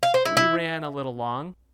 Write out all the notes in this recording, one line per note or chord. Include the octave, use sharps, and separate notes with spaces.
F5
C5
E4
E4